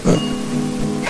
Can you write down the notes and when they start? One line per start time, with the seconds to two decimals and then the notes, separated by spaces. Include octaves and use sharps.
0.15 D#3 G#3 B3 C#4
0.49 D#3 G#3 B3
0.81 D#3 G#3 B3